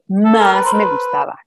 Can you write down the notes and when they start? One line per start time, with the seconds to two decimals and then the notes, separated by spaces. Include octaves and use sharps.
0.25 A4
0.40 A#4
0.54 B4
0.65 C5
0.74 B4